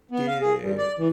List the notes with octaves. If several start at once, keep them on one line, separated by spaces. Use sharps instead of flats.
B3
F5
G#4
G2
D5
E3